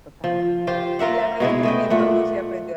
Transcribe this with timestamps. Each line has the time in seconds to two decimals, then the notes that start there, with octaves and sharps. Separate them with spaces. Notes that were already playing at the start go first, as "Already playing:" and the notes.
0.24 F3
0.67 F4 G4 C5
0.99 F4 A#4 E5 F#5
1.40 B2 G#3 B3 E4
1.63 A3 D#5 G5
1.90 A#2 A3 F#5